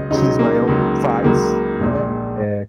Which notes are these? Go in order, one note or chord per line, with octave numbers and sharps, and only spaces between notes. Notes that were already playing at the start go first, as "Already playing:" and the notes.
Already playing: C#2 C#3 F#3 D#5
C#2 C#3 F#3 D#4
A#3
C#2 C#3 F#3
C#2 C#3 F#3 A#3
A#1 A#2 G#3